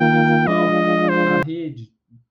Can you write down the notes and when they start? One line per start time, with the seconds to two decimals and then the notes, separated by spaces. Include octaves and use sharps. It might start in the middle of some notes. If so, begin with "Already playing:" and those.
Already playing: D#3 A#3 F4 G5
0.47 F3 G#3 D4 F4 D#5
1.09 C5